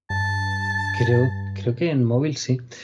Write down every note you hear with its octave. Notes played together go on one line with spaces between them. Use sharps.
G2 A5